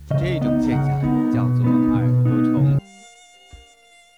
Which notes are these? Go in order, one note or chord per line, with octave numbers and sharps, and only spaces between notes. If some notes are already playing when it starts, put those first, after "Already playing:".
C#3 D#5
B3 D#4 D#5
C#3 F#5
B3 D#4
B2
B3 D#4
B2
B3 D#4
C#3